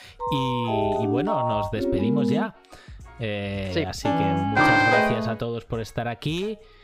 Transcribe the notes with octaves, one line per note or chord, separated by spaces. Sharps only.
B4 A#5 C6
G4 G#4 D#5 E5 G5 A5
D4 G4 F#5
D#5 G5 A#5 C#6
C4 C#4 F4 G4 C#5
G#3 B3 A#4
E3 C#4 D4
C#2 D#3 D4 C5 G5 D6
A3 G#4 B4 D#5